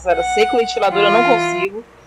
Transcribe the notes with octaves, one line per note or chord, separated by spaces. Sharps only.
F#5
E3 F4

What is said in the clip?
Era seco o ventilador, eu não consigo.